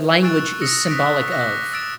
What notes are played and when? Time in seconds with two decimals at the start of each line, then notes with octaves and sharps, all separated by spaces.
0.23 C#6 E6 F#6 A6 D7 E7
0.61 D#6 E6 A#6 C#7
0.89 D#6 F#6 B6 C#7 D7
1.31 D6 F#6 A#6 B6
1.73 E6 A6 D7 E7